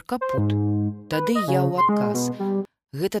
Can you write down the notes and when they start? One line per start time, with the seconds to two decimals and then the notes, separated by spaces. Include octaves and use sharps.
0.21 C5
0.38 G#2
1.12 B4
1.35 D#5
1.48 C#3
1.78 C6
1.89 G#3
2.14 B2
2.39 G3